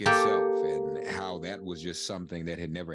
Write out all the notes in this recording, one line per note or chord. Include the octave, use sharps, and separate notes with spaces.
A#3 G4 A4 G5